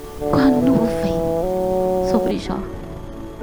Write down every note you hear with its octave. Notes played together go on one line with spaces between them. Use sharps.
D3
E3
F#3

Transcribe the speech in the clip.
com a nuvem sobre Jó.